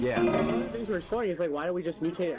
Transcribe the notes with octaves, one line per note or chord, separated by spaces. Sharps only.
A#2 F4
D#4
F#3 A#3 C#5
A#2